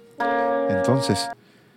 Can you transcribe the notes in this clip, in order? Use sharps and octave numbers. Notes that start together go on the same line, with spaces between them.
A#3 C#4